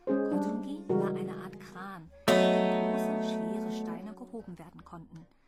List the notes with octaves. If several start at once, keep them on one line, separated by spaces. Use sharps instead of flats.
G#3 C#4 G#4 C5
G3 D4
C#3 E3 G3 G#3 F#4 A#4
F#3 A3 B3 D#4